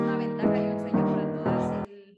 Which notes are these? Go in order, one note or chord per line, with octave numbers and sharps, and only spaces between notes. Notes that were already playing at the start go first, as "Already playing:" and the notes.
Already playing: D#3 G3 A#3
G#2 E3 G#3
G1 G2 D#3 A#3
E1 E2 B2